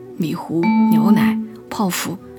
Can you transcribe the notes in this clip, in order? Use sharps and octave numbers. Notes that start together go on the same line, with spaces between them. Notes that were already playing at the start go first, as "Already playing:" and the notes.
A3